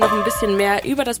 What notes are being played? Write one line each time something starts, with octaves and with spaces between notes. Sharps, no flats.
C#5 D5 E5 C6 D6 D#6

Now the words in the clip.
noch ein bisschen mehr über das